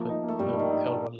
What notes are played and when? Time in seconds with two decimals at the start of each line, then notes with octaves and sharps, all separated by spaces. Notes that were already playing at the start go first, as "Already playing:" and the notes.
Already playing: F3 A3 A#3
0.09 D#4
0.23 A3 A#3
0.39 G2 G3
0.55 D#3 D#4
0.70 D#4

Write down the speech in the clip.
hver, hver þjálfar